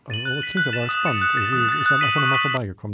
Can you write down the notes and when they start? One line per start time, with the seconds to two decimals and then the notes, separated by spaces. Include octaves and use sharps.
0.10 A6 D#7 F#7
0.25 F#6
0.42 B6 F#7
0.57 F#6
0.73 A6 E7
0.89 D#6
1.05 A6 C#7 E7
1.21 F#6
1.37 A6 E7
1.53 D#6
1.69 F#6 A6
1.86 F#6
2.01 B6 D#7 F#7
2.18 C#6
2.34 F#6 B6 F#7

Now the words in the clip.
Also klingt aber spannend. Sie ist einfach nochmal vorbeigekommen.